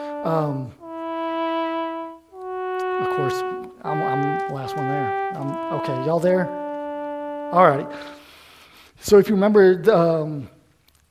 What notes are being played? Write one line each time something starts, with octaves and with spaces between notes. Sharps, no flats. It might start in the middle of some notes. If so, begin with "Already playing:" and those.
Already playing: D4
E4
F#4
G4
G4
E4
D4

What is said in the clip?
um, of course, I'm, I'm the last one there. I'm, okay, y'all there? All right. So if you remember, um,